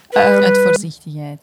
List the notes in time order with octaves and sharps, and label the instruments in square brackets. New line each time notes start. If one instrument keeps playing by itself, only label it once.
[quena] B4